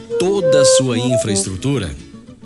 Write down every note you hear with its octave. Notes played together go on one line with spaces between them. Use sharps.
A#4
E4
C5
B3
E5
G3